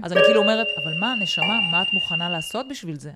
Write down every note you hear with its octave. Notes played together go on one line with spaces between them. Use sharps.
G#4 C#5 D5 F7
G#5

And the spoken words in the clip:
אז אני כאילו אומרת, אבל מה, נשמה, מה את מוכנה לעשות בשביל זה?